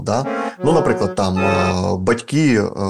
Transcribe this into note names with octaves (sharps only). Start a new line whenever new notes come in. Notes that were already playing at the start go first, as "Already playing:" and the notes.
A3 A#3 C4 C#4
F#3
C#3 F3 C#4 A4 A5 D#6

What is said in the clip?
Да? Ну, наприклад, там е, батьки е,